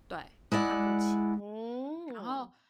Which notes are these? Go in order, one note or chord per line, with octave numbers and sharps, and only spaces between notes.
G#3 E4 D5 F#5